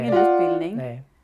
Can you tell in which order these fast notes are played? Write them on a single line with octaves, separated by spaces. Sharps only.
D5 F4 F#5